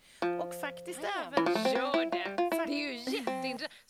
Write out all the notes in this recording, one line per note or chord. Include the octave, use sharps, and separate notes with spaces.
F3
E3
F3
A3
C4
C4
E4
F4
G3
F4
E4
C4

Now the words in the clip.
Och faktiskt Ja. även... Gör det! Fuck. Det är ju jätteintressant.